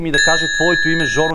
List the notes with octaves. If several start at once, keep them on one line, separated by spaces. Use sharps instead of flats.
G#6
A6
G#6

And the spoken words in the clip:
ми и да каже Твоето име, Жоро,